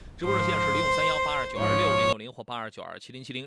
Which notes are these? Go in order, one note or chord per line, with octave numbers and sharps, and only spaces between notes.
G#2 F3 C5
G#2 F3 C#5